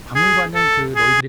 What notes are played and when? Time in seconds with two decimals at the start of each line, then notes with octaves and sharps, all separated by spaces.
0.16 G#4
0.55 A4
0.96 G#4